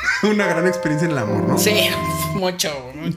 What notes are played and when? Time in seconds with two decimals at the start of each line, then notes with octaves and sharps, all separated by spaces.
0.39 C5 D#5 A5
1.27 G#2 F3 G3 E4 F4
1.69 E5 C6
1.91 F2 D#3 C6